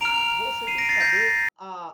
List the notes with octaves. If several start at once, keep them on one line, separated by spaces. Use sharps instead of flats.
A#5 F6 D7 F7
C7 D#7
A#6 D7
A6 C7
G6 A#6